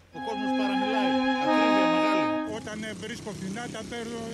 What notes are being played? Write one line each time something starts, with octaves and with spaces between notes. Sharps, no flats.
C4 G#5
D#4